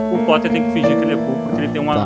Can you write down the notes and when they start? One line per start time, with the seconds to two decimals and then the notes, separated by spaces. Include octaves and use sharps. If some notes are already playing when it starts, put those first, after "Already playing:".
Already playing: A3 C#5
0.15 A#3
0.50 A#3
0.83 E3 D5
1.18 E4
1.52 A#1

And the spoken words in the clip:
O Potter tem que fingir que ele é cool porque ele tem uma tá.